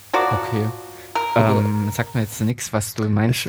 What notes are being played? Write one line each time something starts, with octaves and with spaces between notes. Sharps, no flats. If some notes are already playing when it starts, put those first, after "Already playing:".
F3 F#4 A#4 D5
A#4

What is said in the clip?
Okay. Ähm, sagt mir jetzt nichts, was du meinst.